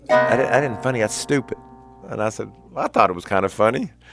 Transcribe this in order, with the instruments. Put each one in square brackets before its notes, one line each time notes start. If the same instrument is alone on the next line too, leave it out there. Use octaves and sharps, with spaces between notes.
[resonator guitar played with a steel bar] C3 A#3 B3 D#5 F#5